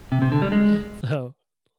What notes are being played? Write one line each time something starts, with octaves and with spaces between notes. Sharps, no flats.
C3
C3
D3
G3
G#3